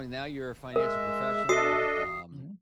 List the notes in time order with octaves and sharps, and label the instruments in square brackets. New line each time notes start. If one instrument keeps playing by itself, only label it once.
[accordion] G#3 [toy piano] A#4 [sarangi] E5
[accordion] D4 A4 D#5 [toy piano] F#4 [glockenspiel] D#6 C7